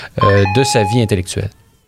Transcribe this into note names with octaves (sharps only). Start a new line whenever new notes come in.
C6
A6
B6
G#5